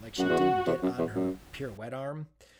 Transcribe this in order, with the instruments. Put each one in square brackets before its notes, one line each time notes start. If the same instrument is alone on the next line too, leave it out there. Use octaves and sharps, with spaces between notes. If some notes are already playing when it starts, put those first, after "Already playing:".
[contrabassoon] F#2 [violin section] F#4
[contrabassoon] E2
F#2
E2
F#2
E2
F#2